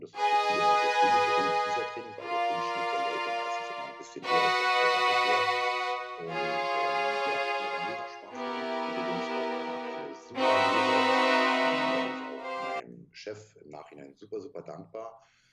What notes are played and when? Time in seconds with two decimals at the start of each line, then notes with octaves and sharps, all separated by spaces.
0.15 G#4 B4 D#5 G#5
2.20 F4 A#4 D5 F5
4.24 F#4 B4 D#5 F#5
6.28 F4 G#4 C#5 F5
8.32 B3 E4 G4 A#4
10.36 C4 D#4 F#4 B4 E5
12.41 G4 C5 F5